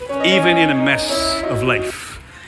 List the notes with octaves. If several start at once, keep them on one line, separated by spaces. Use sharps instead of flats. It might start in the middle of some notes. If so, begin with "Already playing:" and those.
Already playing: B4
C#4 C#5
D#5
C#5
D#4
D#4
C#4 E4
D#4 F#4